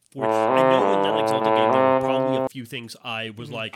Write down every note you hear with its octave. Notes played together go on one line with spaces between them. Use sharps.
A2
C3
G2
A2
A2
C3
C3